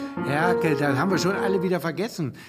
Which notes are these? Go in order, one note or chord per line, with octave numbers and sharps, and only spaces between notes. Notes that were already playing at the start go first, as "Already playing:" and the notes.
Already playing: C#4
F3
A#3
G#4
C#4
F3
A#3